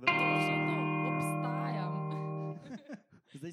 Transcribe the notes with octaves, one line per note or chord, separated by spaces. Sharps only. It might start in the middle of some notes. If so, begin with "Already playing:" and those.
D#3 G3 F4